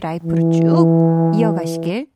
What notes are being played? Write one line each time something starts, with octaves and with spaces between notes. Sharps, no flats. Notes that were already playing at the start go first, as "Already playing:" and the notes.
E3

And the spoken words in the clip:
life를 쭉 이어가시길